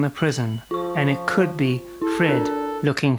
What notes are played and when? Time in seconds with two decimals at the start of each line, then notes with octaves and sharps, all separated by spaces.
0.18 F#7
0.71 F3 F4 C#6
2.02 E4 A4
2.28 D4 A#4 D5